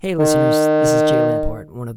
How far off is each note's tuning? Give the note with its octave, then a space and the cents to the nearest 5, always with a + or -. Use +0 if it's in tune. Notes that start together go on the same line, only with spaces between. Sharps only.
D#3 -20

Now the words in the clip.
Hey, listeners, this is Jay Lampart, one of